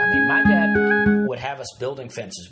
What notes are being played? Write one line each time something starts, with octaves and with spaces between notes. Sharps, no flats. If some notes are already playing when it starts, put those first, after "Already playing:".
Already playing: G#4 G#5
C#4
G#3 G#5
G#5
G#4 F#5
G#5
G#3 F#5